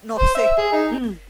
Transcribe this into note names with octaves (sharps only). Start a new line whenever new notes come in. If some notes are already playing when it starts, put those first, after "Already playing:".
C5
E5
G#4
D#4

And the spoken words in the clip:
No sé, Mm,